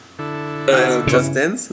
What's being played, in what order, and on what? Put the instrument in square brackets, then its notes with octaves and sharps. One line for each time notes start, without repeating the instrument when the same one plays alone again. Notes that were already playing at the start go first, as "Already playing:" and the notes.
[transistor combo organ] D3 E4 A4
[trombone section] D#4 F#4
[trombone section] G2 E3 [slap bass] C#3